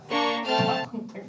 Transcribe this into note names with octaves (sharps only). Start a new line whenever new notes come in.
A#3 D4 A#5 C#6
A3 C4 A5 F6